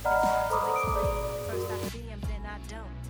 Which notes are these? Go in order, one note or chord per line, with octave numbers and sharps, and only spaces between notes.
D5 D#5 F#5 A#5 B5 F6
A4 C5 A#5 B5 D6 D#6
D#6 D7
G#4 D5
F#4 A#4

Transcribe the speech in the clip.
It's hard to explain. First I see them, then I don't.